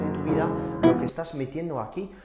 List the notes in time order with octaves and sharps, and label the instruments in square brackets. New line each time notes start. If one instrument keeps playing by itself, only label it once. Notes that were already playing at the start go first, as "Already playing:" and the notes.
Already playing: [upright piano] F#1 F#2 C#3 F#3 A#3
E1 D#2 C#3 E3 G#3
[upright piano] A#1 G#2 E3 B3 [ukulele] E4